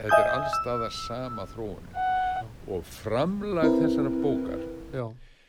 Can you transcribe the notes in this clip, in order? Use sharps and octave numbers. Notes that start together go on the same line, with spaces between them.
D#5 E5 G#5 D#6 G6
E6
F#5
C4 E4 A#4 B4